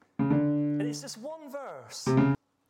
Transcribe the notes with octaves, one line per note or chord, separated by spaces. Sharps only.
C#3
D3
C3
C#3